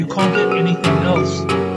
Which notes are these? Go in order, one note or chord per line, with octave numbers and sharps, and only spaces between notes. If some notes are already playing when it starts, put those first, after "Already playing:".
Already playing: C#3 F3 G#3
B2 F#3 A#3 C#4 F#4
G#4
G4
F#2 C#3 E3 A3 G4
F#4
B2 F#3 A#3 C#4 G4